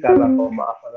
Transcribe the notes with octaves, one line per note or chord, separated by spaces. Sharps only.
F#4
C#4
C4